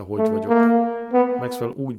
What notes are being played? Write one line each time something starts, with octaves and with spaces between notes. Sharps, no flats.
A3
A#3
B3